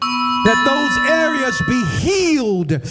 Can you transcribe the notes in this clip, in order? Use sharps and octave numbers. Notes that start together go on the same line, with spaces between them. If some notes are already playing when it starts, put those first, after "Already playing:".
B3 B5 C#6 E6
A6